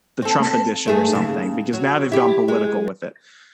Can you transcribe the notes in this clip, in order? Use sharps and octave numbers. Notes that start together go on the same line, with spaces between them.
C4 A4
G2 A3 G#4
D#2 C#3
F#3
E4 G4
G#3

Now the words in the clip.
the Trump edition or something, because now they've gone political with it.